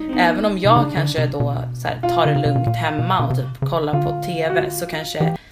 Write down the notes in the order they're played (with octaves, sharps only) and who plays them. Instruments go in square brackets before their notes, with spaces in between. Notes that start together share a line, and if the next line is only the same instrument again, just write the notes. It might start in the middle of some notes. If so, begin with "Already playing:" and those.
Already playing: [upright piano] D#4
D#4
[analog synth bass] C3 [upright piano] D#4
[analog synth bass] C#3 [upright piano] D4
[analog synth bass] D3
C3
B2
[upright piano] F4
[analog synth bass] D3
C#3
C3
B2
A#2
B2
B2
C3
C#3
[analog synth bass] D3 [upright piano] F4
[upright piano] F#4
F4
[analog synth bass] E3 [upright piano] G4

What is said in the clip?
Även om jag kanske då så här, tar det lugnt hemma och typ kollar på TV så kanske